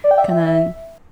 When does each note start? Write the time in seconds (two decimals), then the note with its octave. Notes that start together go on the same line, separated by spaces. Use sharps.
0.04 D5
0.11 G5
0.18 E5